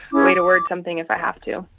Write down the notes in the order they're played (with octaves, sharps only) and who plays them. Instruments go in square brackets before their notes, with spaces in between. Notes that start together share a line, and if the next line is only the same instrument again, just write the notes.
[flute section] C#4 E4 G#4 C#5 [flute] D6